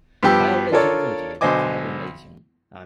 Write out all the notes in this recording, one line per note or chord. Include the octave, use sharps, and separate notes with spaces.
G2 F3 B3 G4 G5 E6
D4 F4 A4 A#4 C#5 D5
B1 D3 C5 D#5 G#5 D6